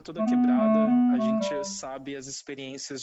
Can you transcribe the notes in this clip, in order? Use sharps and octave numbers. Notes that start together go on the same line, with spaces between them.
A3
B3
A3
B3
A3
G3